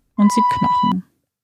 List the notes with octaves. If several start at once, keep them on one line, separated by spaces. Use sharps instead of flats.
B5